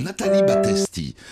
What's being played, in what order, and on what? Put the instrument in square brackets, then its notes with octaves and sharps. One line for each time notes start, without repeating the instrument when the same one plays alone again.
[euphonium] G3 [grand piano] D5
[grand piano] E5